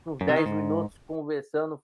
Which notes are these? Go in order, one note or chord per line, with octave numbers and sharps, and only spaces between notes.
F#2
C3
D#3
G#2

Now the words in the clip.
que uns 10 minutos conversando,